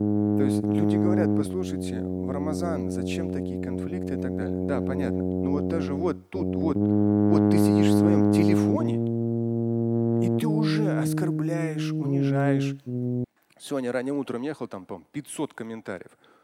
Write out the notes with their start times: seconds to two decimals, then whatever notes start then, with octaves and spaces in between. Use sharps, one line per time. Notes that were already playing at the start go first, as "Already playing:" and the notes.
Already playing: G#2
0.63 G#2
1.45 F#2
3.90 F#2
6.34 F#2
6.75 G#2
8.79 A#2
10.43 D#3
12.05 C#3
12.87 B2